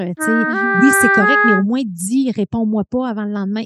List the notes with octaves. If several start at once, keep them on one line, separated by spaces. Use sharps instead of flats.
D#4
G4
G#4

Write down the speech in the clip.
Euh, tu sais, Mhm. Oui, c'est correct, mais au moins dis, réponds-moi pas avant le lendemain.